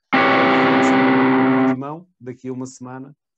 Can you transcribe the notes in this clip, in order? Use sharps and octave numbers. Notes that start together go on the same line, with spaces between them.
C4 C#4 E4 G4 B4 C#5